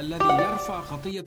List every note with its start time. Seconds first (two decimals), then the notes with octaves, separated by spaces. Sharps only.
0.20 G4
0.29 F#5
0.38 D5